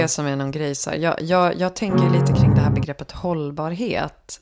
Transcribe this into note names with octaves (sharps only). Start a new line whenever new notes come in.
C#3 F#3 A#3
C2 G#2